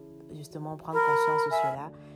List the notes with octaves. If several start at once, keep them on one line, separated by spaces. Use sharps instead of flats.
A#4 B5
E5 G#5